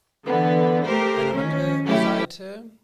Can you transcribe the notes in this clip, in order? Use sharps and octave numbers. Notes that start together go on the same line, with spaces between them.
D3 E3 B3
A3 G4 A#4 C5
D#3 C#4
F#3 A3 C#4 E4 G4